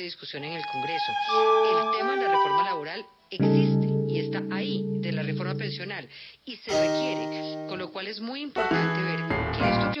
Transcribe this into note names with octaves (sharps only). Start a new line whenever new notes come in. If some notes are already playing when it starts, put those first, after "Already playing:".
G#5
A3 D6
G4 G5
B5
C#3 G3 A3 D#4 G#4 A4
D#3 D#4 G4 A#4
F#4 A4 E5 E6 F#6
E3 G#4
D#1 A2 C7
A1 A#2 G3 F5 D7